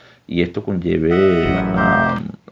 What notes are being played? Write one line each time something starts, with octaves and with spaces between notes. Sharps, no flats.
D#5 E5 F#5
A1 F#2
G4 A#4 C5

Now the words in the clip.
y esto conlleve a